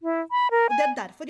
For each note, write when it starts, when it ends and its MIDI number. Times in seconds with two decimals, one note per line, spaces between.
0.03 0.21 64
0.31 0.51 83
0.51 0.67 70
0.70 0.89 80